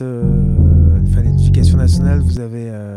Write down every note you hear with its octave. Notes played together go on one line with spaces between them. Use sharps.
E1 E2 C#3 F#3
E1 E2 C#3 F#3
F#1 F#2 C#3
F#1 F#2 C#3
F1 E2 C3 F3
F1 E2 C3 F3